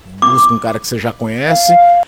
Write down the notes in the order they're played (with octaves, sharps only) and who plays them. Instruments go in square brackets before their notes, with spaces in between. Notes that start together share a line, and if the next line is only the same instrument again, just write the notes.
[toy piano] D6
[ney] F5